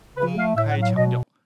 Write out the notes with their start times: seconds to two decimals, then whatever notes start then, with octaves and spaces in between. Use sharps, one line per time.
0.16 C#3 B4
0.36 A3 F5
0.56 A2 E5
0.69 F#5
0.76 F#3
0.82 F5
0.95 B2 D#5